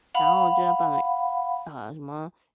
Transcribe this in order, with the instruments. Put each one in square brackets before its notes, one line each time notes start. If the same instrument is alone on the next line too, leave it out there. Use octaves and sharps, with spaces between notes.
[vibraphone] F5 F#5 B5